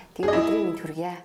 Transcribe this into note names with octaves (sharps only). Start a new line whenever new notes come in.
G#4
D#5
E4